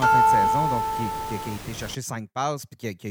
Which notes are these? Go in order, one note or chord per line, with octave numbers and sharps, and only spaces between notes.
A4 F6